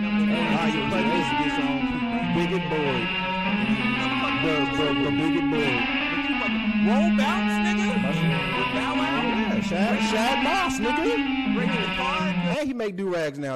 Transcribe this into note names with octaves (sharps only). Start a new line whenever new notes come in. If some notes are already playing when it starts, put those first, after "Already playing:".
Already playing: G#3
A#3
A3
G#3
A3
A#3
C#4
D4
C#4
C4
B3
A#3
F3
F#3
G3
G#3
A3
B3
C4
C#4
C4
C#4
A#3
B3
C4
C#4
D4
C#4
B3
A3
G#3
A3
G#3
F#3
E3
F#3
B3
C4
C#4
A#3
A3
G3
G3
G#3
A3
A#3
C#4
C4
D4
C#4
C4
G#3
F3
F#3
F#3
F3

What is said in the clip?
Number one. Nah, you're prejudiced against your own people. Bigot boy. Damn. But, but, but bigot boy. But you mother roll bounce, nigga. My shit. With Bow Wow, Yeah, Shad, Shad Moss, nigga. breaking the car. 'cause- And he make do rags now.